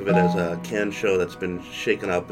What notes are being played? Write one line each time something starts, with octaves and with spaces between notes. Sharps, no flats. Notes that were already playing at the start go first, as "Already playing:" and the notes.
F3 G#5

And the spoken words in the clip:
of it as a canned show that's been shaken up